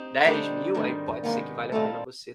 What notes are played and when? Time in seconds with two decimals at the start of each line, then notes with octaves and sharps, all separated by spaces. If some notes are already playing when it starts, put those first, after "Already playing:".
Already playing: C4 D#4 G4
0.25 D3 G3 A3 C4 D#4 G4
0.74 G#2 D#3 G3 A3
1.23 C3 D#3 G#3 A#3 B3
1.72 A#2 G3 A3 C4 F4 A4